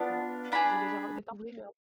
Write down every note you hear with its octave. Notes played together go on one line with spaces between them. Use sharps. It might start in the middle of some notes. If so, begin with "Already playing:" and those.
Already playing: B3 D4 F4
D4 G#4 B5